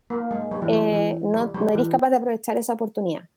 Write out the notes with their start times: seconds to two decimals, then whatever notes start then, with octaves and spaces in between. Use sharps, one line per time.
0.10 A#3
0.31 G#3
0.51 G3
0.62 E3
0.72 G3
0.93 E3
1.34 G3
1.54 G3
1.75 E3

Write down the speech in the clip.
eh, no, no eres capaz de aprovechar esa oportunidad.